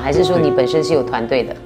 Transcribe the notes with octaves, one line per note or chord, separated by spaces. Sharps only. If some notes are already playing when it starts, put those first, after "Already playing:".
F#4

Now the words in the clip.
还是说你本身是有团队的？